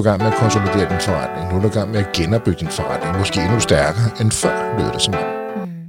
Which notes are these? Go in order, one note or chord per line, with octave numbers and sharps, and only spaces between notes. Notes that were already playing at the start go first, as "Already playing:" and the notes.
A2 F#4 A4
E4 G4
E3
D4 F#4
A2 G3 B3
F#3 A3
E3
G3 B3
B2 G3 B3
F#3 A3
B2
A2
E3
A2 G3 B3
E3
B2
B2 G3
F#3 A3
G3 B3
A2 A3 C4
G3 B3
E3
E4
A2 B3 D4
F#3 A3
E3
G3
B2 G3
B2
B2 F#3 A3
B2
B2 A3 C4
B2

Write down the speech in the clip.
i gang med at konsolidere din forretning, nu er du i gang med at genopbygge din forretning, måske endnu stærkere end før, lyder det som om. Mm.